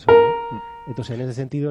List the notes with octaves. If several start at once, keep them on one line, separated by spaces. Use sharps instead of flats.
A#4